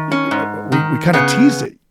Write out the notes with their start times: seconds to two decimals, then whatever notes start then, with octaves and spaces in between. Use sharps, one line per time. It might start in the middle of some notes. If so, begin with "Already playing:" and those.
Already playing: D#3
0.12 C#4
0.31 G#2
0.72 D#3
1.13 C#3 B3